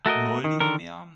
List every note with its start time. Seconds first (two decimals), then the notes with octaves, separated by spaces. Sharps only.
0.06 A3 F#4 A#4 D#5
0.44 D#3
0.60 D3 D#3 A#4